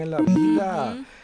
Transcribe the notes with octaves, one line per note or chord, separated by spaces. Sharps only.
D#4
F#3
D#4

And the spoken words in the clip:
en la vida.